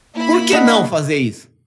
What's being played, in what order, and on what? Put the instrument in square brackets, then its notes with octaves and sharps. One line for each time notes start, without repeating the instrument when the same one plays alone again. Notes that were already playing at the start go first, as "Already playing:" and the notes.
[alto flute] A#3 [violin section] E4 B5
[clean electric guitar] D4 D#5 F#5